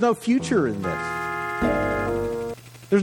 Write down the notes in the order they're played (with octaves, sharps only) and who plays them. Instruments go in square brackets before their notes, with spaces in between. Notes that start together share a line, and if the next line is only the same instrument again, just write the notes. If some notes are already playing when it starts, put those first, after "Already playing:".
[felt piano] E2
[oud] B3 [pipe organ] F4 G#4
[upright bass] G1 [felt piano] G#2 [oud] A#4 D5 E5
[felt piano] A#3 F4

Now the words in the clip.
no future in this. There's